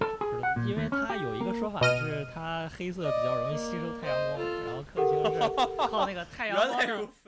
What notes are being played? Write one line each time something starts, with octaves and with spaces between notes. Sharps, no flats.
A4
G#4
F#5
A#2
D#2
C#4
G4
A#3
B2 D#5 F6 D#7
D5 D#5
A#3
C5 D#5
F4 A4
G4 A4 A#4 F#5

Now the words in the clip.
不是，因为他有一个说法是，他黑色比较容易吸收太阳光，然后克星是靠那个太阳光 的